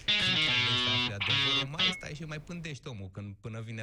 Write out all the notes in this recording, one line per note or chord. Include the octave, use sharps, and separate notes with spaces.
G#3
F#3
D#3
B2
C#3
F#3